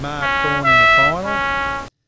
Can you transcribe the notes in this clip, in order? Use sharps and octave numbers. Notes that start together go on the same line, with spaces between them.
C#4
E5
C#4